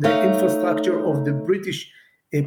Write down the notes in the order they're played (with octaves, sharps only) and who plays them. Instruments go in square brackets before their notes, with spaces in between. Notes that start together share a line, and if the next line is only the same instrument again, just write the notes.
[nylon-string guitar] A3 D#4 C#5 F5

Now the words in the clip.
the infrastructure of the British uh,